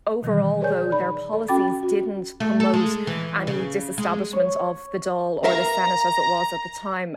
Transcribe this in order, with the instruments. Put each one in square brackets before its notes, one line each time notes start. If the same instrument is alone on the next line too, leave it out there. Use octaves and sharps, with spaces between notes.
[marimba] B2 D#3 E3 G3
G#4 B4 C#5 D5 G#5 G6
D#4 D5 B5
A4
C#4 F#4 G5 B5 D6 A6
F#4
[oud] A3
A4
G#3
E3
C#3
G#3
[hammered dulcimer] C#5
[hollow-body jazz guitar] A#4 E5 F5 [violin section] A#5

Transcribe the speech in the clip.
Overall though their policies didn't promote any disestablishment of the Dáil or the Senate as it was at the time.